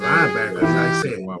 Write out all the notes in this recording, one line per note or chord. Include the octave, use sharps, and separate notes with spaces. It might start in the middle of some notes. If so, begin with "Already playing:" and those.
Already playing: G4 G#4
E3 E4 G4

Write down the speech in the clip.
linebackers, like I said,